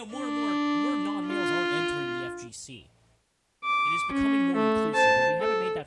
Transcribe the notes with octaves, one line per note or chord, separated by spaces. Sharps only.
D4
F4
D6
C#4
A3
C5 A5
A4